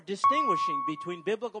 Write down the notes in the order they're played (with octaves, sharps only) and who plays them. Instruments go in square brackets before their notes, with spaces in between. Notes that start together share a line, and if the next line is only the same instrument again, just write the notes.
[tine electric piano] C#6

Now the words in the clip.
distinguishing between biblical